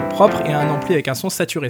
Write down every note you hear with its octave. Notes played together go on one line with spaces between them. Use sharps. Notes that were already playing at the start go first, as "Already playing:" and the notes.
Already playing: G2 E3 C4 E4
E2 C3 F3 A3
C3 G3 D4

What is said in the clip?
propre et un ampli avec un son saturé.